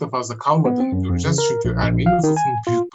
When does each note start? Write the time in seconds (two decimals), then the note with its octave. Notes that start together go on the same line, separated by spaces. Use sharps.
0.65 B3
0.80 C4
0.92 F#2
1.10 F2
1.24 C#3
1.38 A#4
1.65 A#1
1.84 A#1
2.06 F5
2.24 D#3
2.37 G#5
2.67 F4